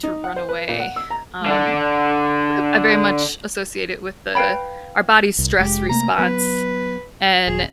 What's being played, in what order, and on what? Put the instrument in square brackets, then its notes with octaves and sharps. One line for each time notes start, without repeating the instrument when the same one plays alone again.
[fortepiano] D#4
F#5
C5
B4
A#2
F#5
E6
A#5
[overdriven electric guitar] D3 D4
[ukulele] B4 F5 G5 B5
[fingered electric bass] C2
[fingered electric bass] F1 G#3 [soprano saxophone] G4
[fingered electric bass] C3 A3 A#3 [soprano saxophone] A#5
[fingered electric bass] F#3 B3 [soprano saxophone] B4
[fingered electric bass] D#1 [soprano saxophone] G#4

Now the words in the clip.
to run away. Um, mm. I very much associate it with the our body's stress response and